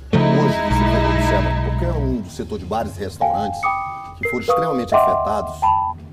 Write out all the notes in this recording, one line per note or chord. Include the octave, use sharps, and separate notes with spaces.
C#3 F3 G#3 A3 D#4 E4
B1
F5 G5 G#5
G5 B5 D6 D#6 C#7
A#4 C7
A#4 B4 F5 C#6 D#6
D#5 E5 F#5 G5 C6 D6
G5 A5 B5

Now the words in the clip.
Hoje, você observa qualquer um do setor de bares e restaurantes que foram extremamente afetados